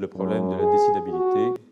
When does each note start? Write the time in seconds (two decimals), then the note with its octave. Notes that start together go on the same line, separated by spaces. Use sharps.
0.15 F#2
0.59 G#4
1.09 F#4